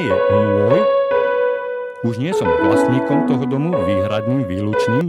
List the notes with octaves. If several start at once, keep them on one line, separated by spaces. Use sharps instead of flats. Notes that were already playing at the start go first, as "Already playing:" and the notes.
Already playing: B4
C#5
B4
C#5
B4
A4
B4
E4
C#4
C#4
B3
B3
C#5
B4